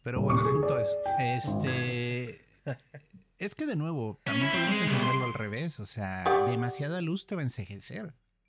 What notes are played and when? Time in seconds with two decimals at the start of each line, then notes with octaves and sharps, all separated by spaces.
0.15 D#1
0.30 C#6
0.45 G#4
0.63 D5
1.06 G5
1.47 G#1
1.67 G#6
4.27 C#4
4.41 E4
4.53 C4
4.67 G#3
4.87 C2
5.03 C6
6.26 G4 D5 F#5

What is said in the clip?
Pero bueno, el punto es, este, es que de nuevo, también podemos entenderlo al revés. O sea, demasiada luz te va a ensejecer.